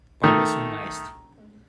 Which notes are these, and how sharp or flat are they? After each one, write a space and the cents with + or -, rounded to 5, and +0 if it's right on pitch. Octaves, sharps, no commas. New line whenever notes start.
D#3 +0 A3 -5